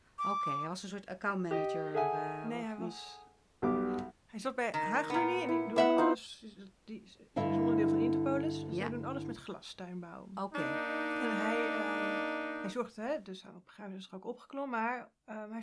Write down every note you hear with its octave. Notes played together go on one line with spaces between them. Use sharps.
D6
G4 D#5
G#4 A4 E5 F#5 G#5
B1 G3 B3 D6
D#3
A#2 B3
E4
B3 D4 E5 F#5
D#4 F4 C5
G2 D3 E4 D#5 F5
A#3 D4 D#4